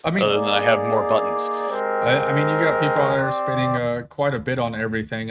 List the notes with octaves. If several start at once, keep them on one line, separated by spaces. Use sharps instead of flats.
A#3 D#4 G#4 D5
G#3 C4 G4 A#4
C4 G4 D5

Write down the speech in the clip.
I mean- other than I have more buttons. I, I mean, you got people out there spending uh, quite a bit on everything,